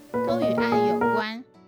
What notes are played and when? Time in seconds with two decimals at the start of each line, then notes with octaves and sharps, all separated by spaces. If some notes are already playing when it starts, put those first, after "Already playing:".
0.14 A#2 B4
0.27 A#2 C#5
0.42 A#2 D#5
0.57 A#2 A#4
0.72 A#2 G#4
0.88 A#2
1.01 A#2 A#4